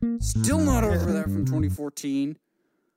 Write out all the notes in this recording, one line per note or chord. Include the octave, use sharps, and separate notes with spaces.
A#3
G#1
A2
F#2
A#1
F2
G3
G2
C3
F#2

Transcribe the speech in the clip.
still not over that from 2014.